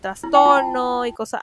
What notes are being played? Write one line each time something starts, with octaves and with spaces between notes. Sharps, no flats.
E4
G5
F4
A5